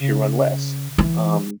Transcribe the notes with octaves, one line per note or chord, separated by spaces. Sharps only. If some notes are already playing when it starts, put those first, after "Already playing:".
Already playing: C#3
E3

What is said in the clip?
should run less. Um,